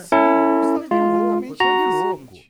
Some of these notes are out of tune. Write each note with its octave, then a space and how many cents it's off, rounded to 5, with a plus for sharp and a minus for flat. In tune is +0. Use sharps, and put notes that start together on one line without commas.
C#4 +0 E4 +0 A4 +35
G#3 +25 F4 +0
F#4 +0 A#5 +0